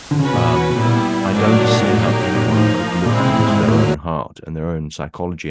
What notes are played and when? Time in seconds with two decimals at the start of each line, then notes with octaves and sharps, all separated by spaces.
0.11 D3
0.18 C#3 C#4 F#4 B4
0.33 A#2
0.70 B2
0.76 A#2 G3 B3 E4
1.33 G#2 D#3 F#3 A#3 D4 F#4
1.47 A2
1.62 A#2
1.72 A2
1.82 G#2
1.90 A2 F#3 A#3 D#4 G4
2.05 A#2
2.34 A#2
2.48 A2 F3 A#3 D#4
3.06 A#2 G#3 C4 E4
3.20 C3
3.34 A2
3.48 G#2
3.63 A2 D3 F#3 A#3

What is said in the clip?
Um, I don't see how anyone could look into their own heart and their own psychology